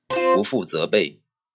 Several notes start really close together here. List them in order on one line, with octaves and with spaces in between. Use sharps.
C5 C4 F4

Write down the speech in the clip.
不复责备，